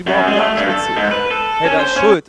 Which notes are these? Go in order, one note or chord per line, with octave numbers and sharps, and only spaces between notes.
F#2
G#3
A3
G2
A4
G#2
B4
A4
C#4
C5
C#4